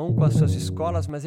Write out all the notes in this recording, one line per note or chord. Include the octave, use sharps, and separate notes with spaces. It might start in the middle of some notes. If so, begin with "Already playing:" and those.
A2
D3
A2
D#3
F#2